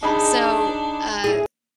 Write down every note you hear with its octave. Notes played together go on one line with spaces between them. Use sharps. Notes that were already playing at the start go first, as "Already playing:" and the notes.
D4 D#4 G#4 B5
E4 G#4